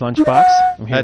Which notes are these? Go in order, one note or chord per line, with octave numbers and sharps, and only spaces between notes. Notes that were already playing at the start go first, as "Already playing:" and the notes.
D#4
D#5
F#5